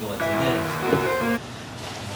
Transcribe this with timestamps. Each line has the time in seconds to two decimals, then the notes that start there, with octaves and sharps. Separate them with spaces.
0.21 E3 E5
0.32 E2
0.54 D#2
0.83 F#4 A#4
1.06 C5
1.21 A#3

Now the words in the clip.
것 같은데